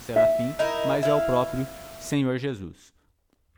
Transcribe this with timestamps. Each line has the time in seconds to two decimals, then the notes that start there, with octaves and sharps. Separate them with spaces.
0.16 E5
0.59 D#4 E4 A#4
1.03 E4 F5